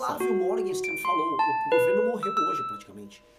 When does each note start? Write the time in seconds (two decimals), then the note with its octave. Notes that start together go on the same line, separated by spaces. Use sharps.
0.20 F#4
0.84 D7
1.05 C6
1.39 A5
1.72 B4
2.23 E6
2.37 E6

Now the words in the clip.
Flávio Morgenstern falou, o governo morreu hoje praticamente.